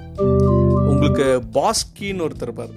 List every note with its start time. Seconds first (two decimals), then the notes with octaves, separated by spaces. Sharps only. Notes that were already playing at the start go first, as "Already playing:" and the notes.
0.19 E2 C3 G3 G4
0.48 F4
0.77 G4